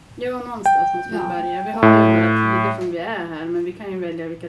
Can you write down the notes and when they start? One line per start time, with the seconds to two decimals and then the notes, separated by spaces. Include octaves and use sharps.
0.66 G5
1.83 A2